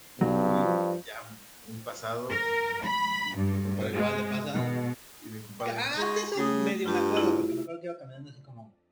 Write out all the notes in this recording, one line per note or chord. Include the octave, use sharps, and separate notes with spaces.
B1 G2 F#3
F3
A#4
B5
G2
G#3
B2
G5 D6
G#3 A#5 C#6
C#3 A3 D#6
G2 F4 G4
E4 F4 G#4